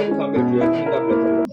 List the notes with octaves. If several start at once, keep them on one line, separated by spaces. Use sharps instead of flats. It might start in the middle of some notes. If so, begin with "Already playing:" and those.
Already playing: G#3 C#5
C#4
B2
E4
A#4
A#3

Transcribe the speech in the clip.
itu sampai dia itu minta belajar sama